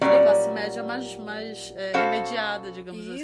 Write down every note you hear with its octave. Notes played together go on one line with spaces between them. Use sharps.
A#2 F#3 G3 C#4 D5
B2 C#4 F#4 A4 C5 F5